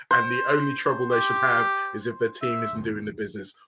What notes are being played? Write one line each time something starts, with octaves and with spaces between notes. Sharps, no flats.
C5
G4
E5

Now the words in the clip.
And the only trouble they should have is if their team isn't doing the business